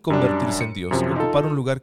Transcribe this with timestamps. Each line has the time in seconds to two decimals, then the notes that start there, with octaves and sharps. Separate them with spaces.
0.10 F#2 G3 D4
0.61 C#7
0.91 F#2 C3 F3
1.16 D#4 F4 A4